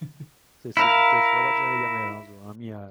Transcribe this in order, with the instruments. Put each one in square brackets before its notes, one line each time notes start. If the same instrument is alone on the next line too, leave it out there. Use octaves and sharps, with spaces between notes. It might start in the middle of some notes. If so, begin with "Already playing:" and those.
[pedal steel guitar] E4 A#4 F5